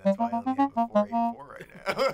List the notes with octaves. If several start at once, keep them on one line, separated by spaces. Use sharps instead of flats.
G3
A#3
A#3
C4
C#4
A#3
G#3
A#3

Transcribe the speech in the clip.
that's why I only have a four eight four right now.